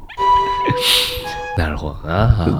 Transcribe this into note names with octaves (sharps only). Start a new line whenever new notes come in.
G4 B5
B4
G#5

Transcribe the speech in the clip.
なるほどな。